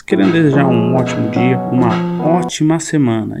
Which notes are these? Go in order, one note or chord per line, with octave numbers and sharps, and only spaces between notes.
A2
F3 G#3 C#4
B2
F#3 C#4
F3
B3
F#4